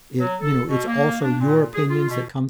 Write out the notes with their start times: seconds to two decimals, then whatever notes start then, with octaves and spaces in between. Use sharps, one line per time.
0.19 F#3
0.41 A4
0.68 B2
0.87 A#3
1.22 D4
1.39 A#2
1.74 G#4
1.89 F4
2.08 B2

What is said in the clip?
It you know, it's also your opinions that come